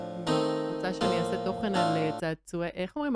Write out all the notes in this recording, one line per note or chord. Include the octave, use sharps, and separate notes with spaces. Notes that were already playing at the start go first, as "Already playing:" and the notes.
Already playing: A2 F3 D4
D#3 A3 C4 D#4
A2 F3 A#3 F4
A2 A3 D4 F4